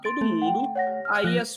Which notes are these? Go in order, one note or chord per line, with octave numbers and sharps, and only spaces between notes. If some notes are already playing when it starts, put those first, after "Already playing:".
C6 A6 D7
A3
F#5 G5
C#5 F#5 A#6
F6
F3 F#6 A#6